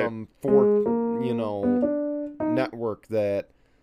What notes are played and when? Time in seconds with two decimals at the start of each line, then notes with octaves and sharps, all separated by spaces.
0.48 G#3
0.86 A#3
1.63 B3
1.82 D4
2.40 D#4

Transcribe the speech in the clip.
some fourth, you know, network that